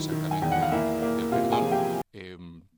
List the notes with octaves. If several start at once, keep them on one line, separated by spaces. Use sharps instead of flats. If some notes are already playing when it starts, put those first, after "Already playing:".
Already playing: D#3 F#3 E4
D#3
G#5
E2 G5
F#5
F5
A#3 E4 E5
A#3
C3 F4 F5
G#4 G#5
F3
G4 G5